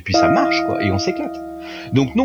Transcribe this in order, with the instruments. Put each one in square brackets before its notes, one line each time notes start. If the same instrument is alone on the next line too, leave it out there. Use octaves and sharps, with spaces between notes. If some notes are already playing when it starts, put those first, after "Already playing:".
[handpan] E4 D#5 F5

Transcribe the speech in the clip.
puis ça marche, quoi, et on s'éclate. Donc non,